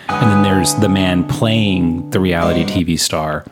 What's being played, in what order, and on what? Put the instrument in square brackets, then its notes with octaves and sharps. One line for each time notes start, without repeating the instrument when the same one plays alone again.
[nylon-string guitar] D3 G#3 E4 [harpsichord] B3 C#4 [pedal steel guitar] G#5 D#6 F#6
[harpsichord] G2 G#3 A#3 [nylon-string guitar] F#4 C5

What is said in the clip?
and then there's the man playing the reality TV star.